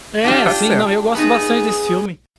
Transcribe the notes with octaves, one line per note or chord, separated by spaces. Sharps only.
D4 F4 G4
B3 D#4 G#4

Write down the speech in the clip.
É, tá sim, certo. não, eu gosto bastante desse filme.